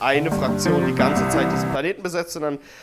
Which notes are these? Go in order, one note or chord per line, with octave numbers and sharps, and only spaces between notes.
D3
G2
G2
F3
C3
C2
C2
E3
C3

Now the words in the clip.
eine Fraktion die ganze Zeit diesen Planeten besetzt, sondern